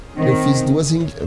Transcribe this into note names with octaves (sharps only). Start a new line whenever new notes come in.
D#3 C4